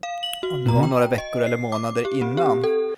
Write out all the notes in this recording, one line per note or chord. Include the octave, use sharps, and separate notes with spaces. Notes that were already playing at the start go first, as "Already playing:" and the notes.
F5
F#7
F#4
A#5
G5
D#5
C7
D6
G4
C4
G4
A4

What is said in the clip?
Om det mm. var några veckor eller månader innan.